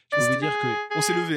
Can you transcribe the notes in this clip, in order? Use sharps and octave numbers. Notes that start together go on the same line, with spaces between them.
D5
G#4
G#4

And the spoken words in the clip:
je peux vous dire que on s'est levé.